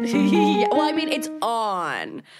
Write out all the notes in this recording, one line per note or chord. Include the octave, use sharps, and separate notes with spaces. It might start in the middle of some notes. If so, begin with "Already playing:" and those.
Already playing: A#3
G3
G#4
G#4
D#4
D#4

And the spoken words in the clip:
yeah. Well, I mean, it's on,